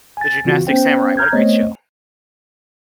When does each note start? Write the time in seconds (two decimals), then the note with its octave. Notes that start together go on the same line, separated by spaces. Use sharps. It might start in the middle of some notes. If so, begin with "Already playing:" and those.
0.17 G#5 A6
0.45 C#3 E3 C4 F4 F#4
0.67 B3 C#4 C5 G5
1.17 A#5 F6 G6 G#6
1.32 A3 B3 C4 C5 C#5 D#5